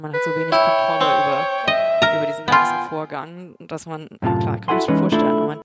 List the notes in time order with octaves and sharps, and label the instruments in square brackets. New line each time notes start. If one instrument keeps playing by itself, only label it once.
[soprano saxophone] B4
[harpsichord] E4 [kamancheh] C#5 [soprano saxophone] G5
[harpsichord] C4
[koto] D#5 [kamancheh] E5
[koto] A#4 A#5
[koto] B3 F4 [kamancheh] G5 G#5
[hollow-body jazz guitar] F#2 A2 C3 F4 A5
E4 F#4 A4 F#5 G#5 C6
E3 G#3 C#4 D#4 B4
A3 D4 E4 F4 A4